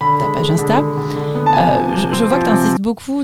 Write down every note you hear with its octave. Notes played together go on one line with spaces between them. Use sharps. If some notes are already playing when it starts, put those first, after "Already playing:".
D3 B5
G#3
G#3
D3
G#3
D3
D3
B3
A5
C3 G#5
F3
C3
C4
F3
C3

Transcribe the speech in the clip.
ta page Insta, euh, je, je vois que tu insistes beaucoup.